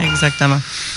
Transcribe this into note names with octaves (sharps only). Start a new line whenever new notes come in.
F6 D7 F7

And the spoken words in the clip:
Exactement.